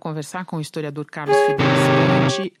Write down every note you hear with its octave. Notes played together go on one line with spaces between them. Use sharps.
G#4 C#5
C3 D#3 G4 C#5